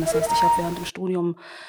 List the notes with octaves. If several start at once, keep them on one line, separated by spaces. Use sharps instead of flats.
E5
A#4
E5
A#5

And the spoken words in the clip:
Das heißt, ich habe während dem Studium